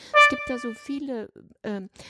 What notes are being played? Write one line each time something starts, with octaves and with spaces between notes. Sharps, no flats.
D5